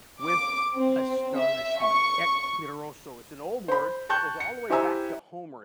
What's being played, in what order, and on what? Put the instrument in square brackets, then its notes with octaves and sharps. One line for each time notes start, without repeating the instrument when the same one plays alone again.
[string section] D6
C4
E5
C#6
[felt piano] C5 B5
G5 A5 C#6 F#6 G6
C#7
E4 G4 C5 G#5 A#5 E6